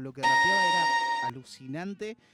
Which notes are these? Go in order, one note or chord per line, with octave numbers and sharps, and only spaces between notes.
A#5